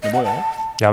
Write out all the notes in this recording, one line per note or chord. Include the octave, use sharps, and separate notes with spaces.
D#5
F#5
A5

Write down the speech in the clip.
nebo jo? Já